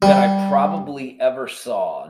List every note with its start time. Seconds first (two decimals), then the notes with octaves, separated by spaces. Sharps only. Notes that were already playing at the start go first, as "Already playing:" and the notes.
0.02 G3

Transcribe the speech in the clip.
that I probably ever saw.